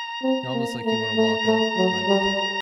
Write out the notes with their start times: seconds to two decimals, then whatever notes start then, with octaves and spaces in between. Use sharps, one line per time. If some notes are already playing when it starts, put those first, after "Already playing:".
Already playing: A#5
0.23 C4
0.54 A#3
0.85 A3 A#5
1.16 A3
1.47 A3
1.77 F#3
2.08 G3